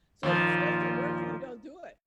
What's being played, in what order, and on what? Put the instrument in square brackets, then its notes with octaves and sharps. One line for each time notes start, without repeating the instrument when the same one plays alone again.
[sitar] D#2 A#2 F3